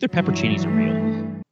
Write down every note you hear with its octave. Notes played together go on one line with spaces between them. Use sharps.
G2 E3 F#3
A3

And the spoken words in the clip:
their pepperoncinis are real.